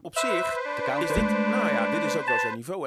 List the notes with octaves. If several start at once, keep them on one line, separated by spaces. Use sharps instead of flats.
B4 C5 E5
D4
G#3 A3
A5